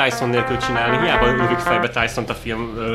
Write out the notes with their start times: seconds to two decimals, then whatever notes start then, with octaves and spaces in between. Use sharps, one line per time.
0.11 A#3
0.37 C4
0.63 C4
0.75 A#3
0.89 A3
1.01 A#3
1.15 A3
1.40 F3
1.66 F3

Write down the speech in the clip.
Tyson nélkül csinálni, hiába lövik fejbe tyson a film